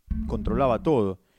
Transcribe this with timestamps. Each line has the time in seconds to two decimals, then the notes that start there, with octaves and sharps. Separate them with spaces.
0.11 A3
0.28 G#3
0.46 F#3